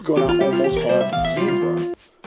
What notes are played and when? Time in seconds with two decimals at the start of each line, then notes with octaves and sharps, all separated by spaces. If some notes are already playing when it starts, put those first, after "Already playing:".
0.16 E2 G4
0.29 F4
0.40 C3 G3 G4
0.53 F4
0.64 E2 G4
0.77 A#4
0.89 C3 G3 C5
1.01 E5
1.12 E2 F5
1.25 E5
1.36 C3 F4
1.40 G3
1.48 F4
1.61 E2